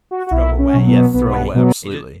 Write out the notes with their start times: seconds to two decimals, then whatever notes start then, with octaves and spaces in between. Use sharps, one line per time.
0.11 F#4
0.27 F#4
0.31 B1 E4
0.58 C#4
0.73 B2 F#3
0.86 B3
1.14 B1 B3
1.54 B2 F#3 B3